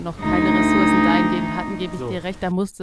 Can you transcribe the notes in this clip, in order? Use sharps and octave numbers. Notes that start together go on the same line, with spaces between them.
D2 D#4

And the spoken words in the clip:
noch keine Ressourcen dahingehend hatten, gebe ich so. dir recht, da musste